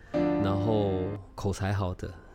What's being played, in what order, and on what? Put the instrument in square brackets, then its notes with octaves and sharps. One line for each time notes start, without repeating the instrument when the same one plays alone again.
[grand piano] D2 D3 F3 D4 D5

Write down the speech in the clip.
然后口才好的，